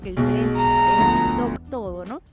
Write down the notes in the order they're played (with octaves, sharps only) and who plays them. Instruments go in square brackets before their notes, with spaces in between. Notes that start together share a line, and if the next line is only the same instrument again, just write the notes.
[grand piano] B1 B2 G#3
[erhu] A#5
[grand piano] D2 D3 F3 B3